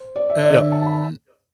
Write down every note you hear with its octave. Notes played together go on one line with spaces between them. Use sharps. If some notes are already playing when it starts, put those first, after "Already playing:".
Already playing: C5
D5
E5
D5
E5
A5
A5
B5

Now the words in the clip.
Ähm, ja.